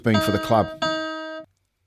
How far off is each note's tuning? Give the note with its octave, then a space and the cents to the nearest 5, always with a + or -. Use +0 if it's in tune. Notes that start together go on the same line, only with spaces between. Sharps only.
D#4 +30
D#4 +30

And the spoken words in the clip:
been for the club?